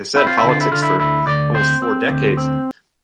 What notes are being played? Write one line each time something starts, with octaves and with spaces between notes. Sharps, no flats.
C4 E4
F4
E4
D3
F4
E4
D3 F4
E4
D2 E4
D2 D5
C4 C5
C4
D2
C4